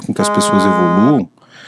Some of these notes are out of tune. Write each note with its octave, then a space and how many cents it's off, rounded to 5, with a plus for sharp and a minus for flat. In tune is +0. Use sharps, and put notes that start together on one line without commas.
G#3 -5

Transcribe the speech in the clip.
com que as pessoas evoluam,